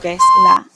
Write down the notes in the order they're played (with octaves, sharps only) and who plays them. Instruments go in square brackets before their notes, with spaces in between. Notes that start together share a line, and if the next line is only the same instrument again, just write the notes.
[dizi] C6